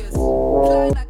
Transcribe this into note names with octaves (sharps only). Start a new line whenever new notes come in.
C2
C#3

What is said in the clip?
ist. Kleiner